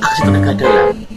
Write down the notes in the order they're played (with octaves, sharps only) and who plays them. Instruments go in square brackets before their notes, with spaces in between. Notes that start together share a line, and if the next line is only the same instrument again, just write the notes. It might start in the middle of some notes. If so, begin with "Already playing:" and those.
[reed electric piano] A5
G2 D5 C#6
G#4 B4 C5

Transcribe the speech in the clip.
aksi tenaga dalam